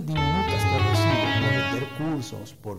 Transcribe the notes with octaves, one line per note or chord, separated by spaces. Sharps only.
E2 A4
F#2 G#4
G#2
F#2
G#2 F#4
E4
A2 D#4
C#4
A2
C3 C#4